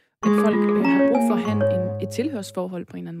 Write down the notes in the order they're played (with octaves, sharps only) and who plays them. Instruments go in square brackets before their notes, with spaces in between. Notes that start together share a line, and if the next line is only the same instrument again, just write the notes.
[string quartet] G#3 [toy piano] C#6
[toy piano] G#4
[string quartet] G#3 [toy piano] F4
[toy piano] G#4
[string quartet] C#4 [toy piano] A#5
[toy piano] C#5
[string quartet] A#3 [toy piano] G#5
[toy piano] G#4
[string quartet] G#2 [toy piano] C#6
[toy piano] C#5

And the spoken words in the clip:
at folk øh, har brug for at have en, et tilhørsforhold på en eller anden